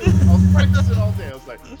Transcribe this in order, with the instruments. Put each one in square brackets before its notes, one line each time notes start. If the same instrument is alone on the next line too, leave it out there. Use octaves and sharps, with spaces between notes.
[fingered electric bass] F2 G#2 F#3 G3